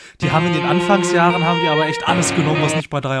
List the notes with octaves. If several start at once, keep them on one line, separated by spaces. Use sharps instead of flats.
F3
A#4
F3 C#4
D#4 A#4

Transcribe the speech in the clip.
die haben in den Anfangsjahren haben die aber echt alles genommen, was nicht bei drei